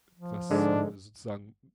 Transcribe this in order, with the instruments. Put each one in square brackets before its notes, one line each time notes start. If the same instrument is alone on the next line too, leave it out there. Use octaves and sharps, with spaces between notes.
[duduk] F3
[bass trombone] G#2 [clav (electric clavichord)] D3 G#3 [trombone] D4